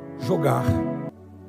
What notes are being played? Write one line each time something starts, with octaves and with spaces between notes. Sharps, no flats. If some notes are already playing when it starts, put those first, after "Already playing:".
Already playing: C#3 E3
B3 E4
C#3 E3 G#3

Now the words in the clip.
jogar,